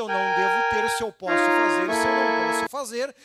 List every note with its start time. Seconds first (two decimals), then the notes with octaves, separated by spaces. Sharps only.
0.08 A#4 G5 G#5
1.27 D#4 F4 C#5 F5 A#5
1.88 A#3 E4 A4 E5 G#5 C#6